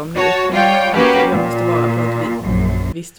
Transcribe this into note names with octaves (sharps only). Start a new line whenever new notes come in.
F#4 C#5 A5
G3 F4 C#5 G5
A#3 C#4 F#4 G4 B4
A#2
A#1 F#2